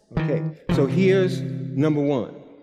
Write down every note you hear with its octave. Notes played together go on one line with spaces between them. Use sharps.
D#3 E3
C3 E3 F3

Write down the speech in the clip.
Okay, so here's number one